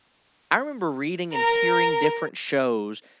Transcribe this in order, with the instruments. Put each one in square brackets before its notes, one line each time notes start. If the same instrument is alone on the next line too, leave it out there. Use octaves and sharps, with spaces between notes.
[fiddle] A#4 A#5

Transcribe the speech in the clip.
I remember reading and hearing different shows